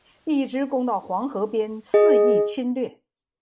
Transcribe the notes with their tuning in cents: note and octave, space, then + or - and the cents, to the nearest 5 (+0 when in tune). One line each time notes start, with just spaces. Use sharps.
G#4 +0 D#5 +0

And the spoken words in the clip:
一直攻到黄河边肆意侵略。